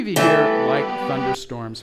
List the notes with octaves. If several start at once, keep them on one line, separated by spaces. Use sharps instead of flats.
E3 G3 A3 B3 G4 B4